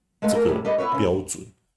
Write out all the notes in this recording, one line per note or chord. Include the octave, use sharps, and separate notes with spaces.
G#3 A3 B4 F5
G#4 A#4
F#2 A2 C3 G3
G3 D4 B4 D#5
B3 E4 G4 B4 C#5
C#3 C#4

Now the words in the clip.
这个标准，